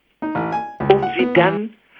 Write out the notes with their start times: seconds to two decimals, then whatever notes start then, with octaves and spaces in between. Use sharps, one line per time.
0.22 D#4
0.35 A1
0.52 G#5
0.80 C#2
1.02 F#5
1.19 B3
1.36 E3